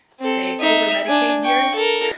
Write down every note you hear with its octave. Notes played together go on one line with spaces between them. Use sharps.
C4 A4
D#4 E5
D4 G#5
G5 C#6
A4 A#4